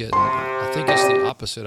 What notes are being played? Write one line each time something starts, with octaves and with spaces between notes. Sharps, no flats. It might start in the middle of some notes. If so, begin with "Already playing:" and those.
C3 C6
G4 D5 A#6 D#7